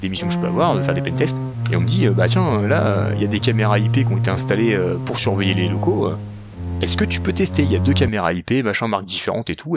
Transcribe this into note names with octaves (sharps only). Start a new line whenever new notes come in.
F3
C#3
C3
A#2
G#2
A#2
C3
G#2
F2
F#2